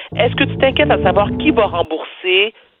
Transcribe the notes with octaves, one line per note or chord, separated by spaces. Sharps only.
A1
A2 E3 G#3
E1
D2 D3 A3 D4
B1
B2 A3
G#1